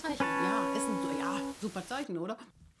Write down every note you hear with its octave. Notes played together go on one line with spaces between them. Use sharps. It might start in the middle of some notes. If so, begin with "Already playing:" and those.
C#4 B4 C#5 A5